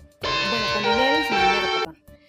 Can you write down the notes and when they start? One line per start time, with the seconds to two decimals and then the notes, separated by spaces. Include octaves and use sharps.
0.25 D5 C6
0.84 A#4 G5
1.33 F#4 A4 G5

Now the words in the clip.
eh, bueno, con dinero y sin dinero, perdón